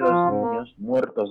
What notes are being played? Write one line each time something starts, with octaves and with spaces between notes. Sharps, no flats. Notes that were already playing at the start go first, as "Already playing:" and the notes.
Already playing: F4
F3
G#2
A#3